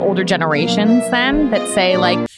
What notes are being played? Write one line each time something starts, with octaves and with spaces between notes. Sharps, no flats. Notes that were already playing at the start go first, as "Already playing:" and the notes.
Already playing: C#3 F3 G#3 B3
B2 F#3 A#3 D4 F5
E5
B2 G#3 C4 F4
D#5
A#2 G3 A#3 D4 D5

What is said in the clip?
older generations then that say like